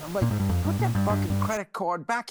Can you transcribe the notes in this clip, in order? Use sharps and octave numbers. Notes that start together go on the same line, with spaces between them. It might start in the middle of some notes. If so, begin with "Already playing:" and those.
A#2
G#2
G2
F2
G2
A#2
G2
G2
G2